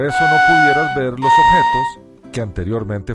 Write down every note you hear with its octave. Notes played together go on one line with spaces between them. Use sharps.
F#5
A#5